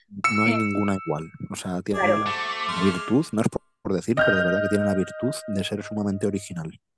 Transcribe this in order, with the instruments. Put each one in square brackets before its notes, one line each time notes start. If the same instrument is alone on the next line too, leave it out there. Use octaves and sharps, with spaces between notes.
[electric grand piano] E6 C#7
[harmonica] D4 G4 G#4 [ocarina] D6
[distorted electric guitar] A3 [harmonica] F#4 C5
[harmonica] G#3 C6 F6
[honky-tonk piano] D#5 F6 G6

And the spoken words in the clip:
No hay Eh, ninguna igual. O sea, tiene claro, la virtud, no es por por decir, pero de verdad que tiene la virtud de ser sumamente original.